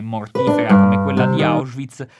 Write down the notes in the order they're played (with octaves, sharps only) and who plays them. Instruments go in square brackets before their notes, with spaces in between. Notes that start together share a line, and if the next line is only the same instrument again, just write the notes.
[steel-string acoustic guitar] B4
D4
G2
C3
D#3